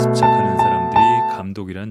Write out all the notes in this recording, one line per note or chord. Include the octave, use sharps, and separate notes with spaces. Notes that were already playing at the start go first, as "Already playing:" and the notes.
Already playing: B2 A3
A5
A5
A5